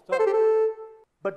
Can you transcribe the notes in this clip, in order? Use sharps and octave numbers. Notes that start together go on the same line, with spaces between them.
C5
A4
G4
A4